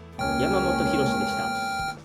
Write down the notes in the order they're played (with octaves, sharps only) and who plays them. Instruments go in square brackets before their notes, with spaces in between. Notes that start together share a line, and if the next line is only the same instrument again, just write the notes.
[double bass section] C#2 A#3 C#4 [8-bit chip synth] G5 F6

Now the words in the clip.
山本博でした。